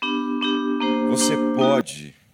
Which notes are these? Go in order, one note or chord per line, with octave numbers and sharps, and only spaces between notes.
B3 D4 G4
B3 D4 G4
A#3 D4 G4 C5
A#3 D4 G4 C5
A#3 D#4 F#4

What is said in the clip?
Você pode,